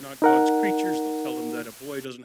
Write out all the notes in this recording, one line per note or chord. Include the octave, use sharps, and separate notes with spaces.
D#4 A#4 F#5